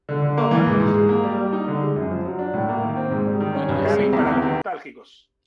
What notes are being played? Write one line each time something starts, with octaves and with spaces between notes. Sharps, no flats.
D3
D3
A#3
E3
G#2
G#2
G#3
A#3
G3
G3
D#4
D3
G#3
F#2
F3
F#3
D4
A2
A#3
D#3
C4
G#2
G3
D#3
C#4
G2
G#3
C3
E2
E2
D#3